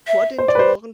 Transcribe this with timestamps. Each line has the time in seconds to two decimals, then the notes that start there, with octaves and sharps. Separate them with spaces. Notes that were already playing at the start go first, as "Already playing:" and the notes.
0.08 E5
0.38 C5
0.48 D5
0.55 B4
0.59 C5